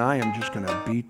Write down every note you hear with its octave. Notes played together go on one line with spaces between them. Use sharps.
G#4
C4
D#3 D#4 D5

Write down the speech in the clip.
I am just going to beat